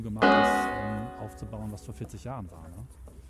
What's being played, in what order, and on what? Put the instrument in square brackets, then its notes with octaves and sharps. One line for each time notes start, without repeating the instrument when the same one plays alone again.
[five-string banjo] G#3 B3 C#4 F#4